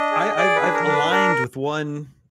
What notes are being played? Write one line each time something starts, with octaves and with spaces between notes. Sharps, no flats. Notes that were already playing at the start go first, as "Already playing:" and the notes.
Already playing: D4 D#5
G#4
G#4 D5
B4
D4
A#4
D4
B4
D4 A#4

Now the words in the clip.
I, have I've mm-hmm. aligned with one.